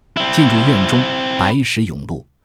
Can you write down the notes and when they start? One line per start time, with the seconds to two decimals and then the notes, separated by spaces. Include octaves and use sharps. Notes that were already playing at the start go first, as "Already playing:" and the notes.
0.17 C4 E4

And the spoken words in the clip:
进入院中，白石涌露，